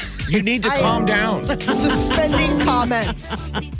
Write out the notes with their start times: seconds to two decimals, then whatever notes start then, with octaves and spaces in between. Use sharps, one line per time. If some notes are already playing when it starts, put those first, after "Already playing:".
0.79 D#3 F#3 F#4 D5 D#5
1.68 A3 B3 C4 D4 G4 A4
2.33 E3 D4 E4 C5 C#5